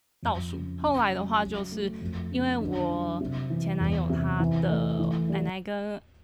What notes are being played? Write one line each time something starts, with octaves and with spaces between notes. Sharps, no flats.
F2
C#3
C#3
F#3
F#3
A3
F2
C#3
D3
F#3
C3
E3
E2
C3
E3
A3
E3
G3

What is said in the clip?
倒数。后来的话，就是因为我前男友他的奶奶跟